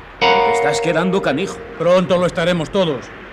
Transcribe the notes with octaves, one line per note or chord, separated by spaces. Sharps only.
A#4 C#5 F5 F#5 A#5 B5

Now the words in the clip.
Pero te estás quedando canijo. Pronto lo estaremos todos.